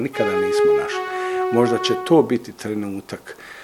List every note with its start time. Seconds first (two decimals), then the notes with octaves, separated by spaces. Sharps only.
0.13 G#4
0.90 F#4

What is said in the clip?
nikada nismo našli. Možda će to biti trenutak